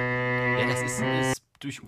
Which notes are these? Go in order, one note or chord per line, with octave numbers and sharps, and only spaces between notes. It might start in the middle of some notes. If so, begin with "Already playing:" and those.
Already playing: B2
C3